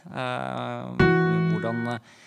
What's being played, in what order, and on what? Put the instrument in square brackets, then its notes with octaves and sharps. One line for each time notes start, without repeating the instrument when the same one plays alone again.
[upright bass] E3 [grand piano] F#4